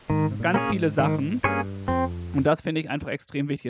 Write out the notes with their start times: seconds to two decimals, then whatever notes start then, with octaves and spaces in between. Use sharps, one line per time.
0.10 G#2 D#3
0.31 C3
0.40 A#2
0.54 A#3 C#4 G#4 C#5
0.70 G#2
0.99 G#2 D#3
1.44 G2 A#3 C#4 G#4 C#5
1.88 F2 C4